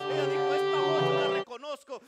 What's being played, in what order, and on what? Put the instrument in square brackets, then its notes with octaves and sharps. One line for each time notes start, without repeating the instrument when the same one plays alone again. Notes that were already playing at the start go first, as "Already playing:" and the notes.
Already playing: [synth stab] D3 [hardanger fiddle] G4
[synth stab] C#3
D3
D3 F#3
C#3 E3
E3 G3